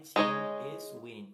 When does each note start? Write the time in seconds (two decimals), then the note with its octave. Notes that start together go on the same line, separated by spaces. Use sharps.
0.16 G#3 D#4 C#5 D#5